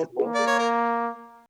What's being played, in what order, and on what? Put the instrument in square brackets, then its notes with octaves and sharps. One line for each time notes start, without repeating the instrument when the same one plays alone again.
[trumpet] A#3
[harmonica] D5
C#5
A#4